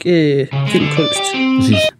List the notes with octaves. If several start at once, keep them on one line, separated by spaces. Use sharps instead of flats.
C#3
G#3
D3
D5
G4
C4
D#5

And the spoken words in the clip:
øh, filmkunst. Præcis.